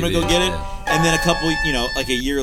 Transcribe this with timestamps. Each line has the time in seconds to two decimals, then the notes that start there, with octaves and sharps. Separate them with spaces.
0.22 G3
0.87 C#5 F#5 G#5 A5